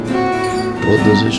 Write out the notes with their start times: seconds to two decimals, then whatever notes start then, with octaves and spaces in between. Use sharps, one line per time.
0.12 F#4
0.78 A#5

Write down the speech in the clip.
todas as